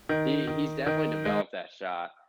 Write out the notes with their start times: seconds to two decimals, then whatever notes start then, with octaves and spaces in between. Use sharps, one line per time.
0.09 D#3
0.47 D#3
0.86 D#3
1.25 G#3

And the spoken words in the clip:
he he's definitely developed that shot.